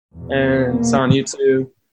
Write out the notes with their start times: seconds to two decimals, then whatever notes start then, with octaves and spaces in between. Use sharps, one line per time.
0.17 E2 B2
0.64 A#3